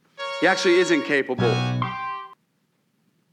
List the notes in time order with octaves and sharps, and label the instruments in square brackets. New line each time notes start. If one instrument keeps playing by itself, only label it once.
[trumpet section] A#4 C#5
[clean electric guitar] B1 [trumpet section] F#4 G4 G#5
[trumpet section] G4 [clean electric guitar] C6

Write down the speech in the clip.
He actually isn't capable.